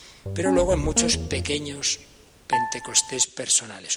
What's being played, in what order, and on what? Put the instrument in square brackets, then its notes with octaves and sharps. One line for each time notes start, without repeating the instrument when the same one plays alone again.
[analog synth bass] G2
C#4
G1
C#2
D#1
A#3
E2
F2
[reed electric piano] A5